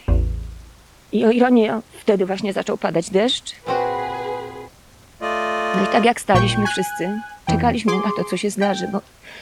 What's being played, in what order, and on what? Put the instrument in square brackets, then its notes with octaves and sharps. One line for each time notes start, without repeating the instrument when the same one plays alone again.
[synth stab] A1 E2
[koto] A#2 C4 F#4 [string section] G#4 B4
[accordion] A3 F4 D5 D#5
[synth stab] A1 A#2 G5 C#6 G6
G#5 F#6
F2 E3 G5
G#4 C6 D6
G5